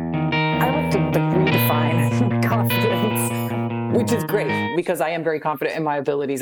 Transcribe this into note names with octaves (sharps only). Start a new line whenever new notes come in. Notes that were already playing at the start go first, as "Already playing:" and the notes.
Already playing: E2
D#3
D#3 A#4
E2
E2
D#3
D#3
E2
A#4
A#2 B4
A#2
A#2
A#2
A#2
A#2
A#2 B4
A#2
A#2
A#2
A#2
A#2
G#2
D#3
D#3
G#2 A#4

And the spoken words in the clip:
I like to like redefine confidence which is great because I am very confident in my abilities.